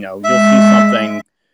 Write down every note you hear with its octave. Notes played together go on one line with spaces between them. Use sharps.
G#3 E5